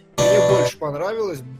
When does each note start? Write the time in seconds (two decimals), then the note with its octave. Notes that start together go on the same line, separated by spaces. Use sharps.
0.18 B2 D4
0.49 B2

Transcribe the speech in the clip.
мне больше понравилось.